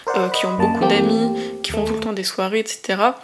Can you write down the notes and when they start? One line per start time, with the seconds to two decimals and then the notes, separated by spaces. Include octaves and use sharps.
0.07 A#4 C5 D5 F#5
0.32 D#5 B5
0.58 F#2 A#3 A5
0.80 E3 A3 A#3 C4 G4
1.69 D#2 A3